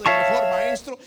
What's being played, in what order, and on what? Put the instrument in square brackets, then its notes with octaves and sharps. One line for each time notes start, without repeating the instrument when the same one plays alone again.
[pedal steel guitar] C#5 E5 F5 A5 C#6